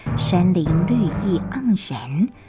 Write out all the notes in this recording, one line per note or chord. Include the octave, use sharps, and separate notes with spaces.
G#1 A#2 D#3 A#3
D1 D2 D#3 G3
G1 G2 F3 G3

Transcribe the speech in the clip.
山林绿意盎然，